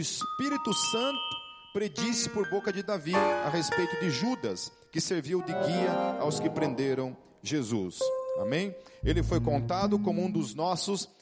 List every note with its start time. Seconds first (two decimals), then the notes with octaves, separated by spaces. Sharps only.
0.21 D#6
0.53 A#5
0.72 G7
0.84 E7
1.01 F#7
1.15 G7
1.98 A#3
2.44 G6
3.13 G2 F4 G#4 D5 A5 C#6
3.30 G#5 F#6
3.72 A#4 A6
5.36 F3 F#4
5.48 D#2 A#2 F#3 G3 E5 F#5
5.71 F3 G3 A#3 C4 F5 G5
6.20 G#2 B2 D#3
6.52 F#2 E3 F3 G3 D#4
8.01 C5
9.03 A1
9.33 A#2
9.82 G#3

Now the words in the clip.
Espírito Santo predisse por boca de Davi a respeito de Judas, que serviu de guia aos que prenderam Jesus. Amém? Ele foi contado como um dos nossos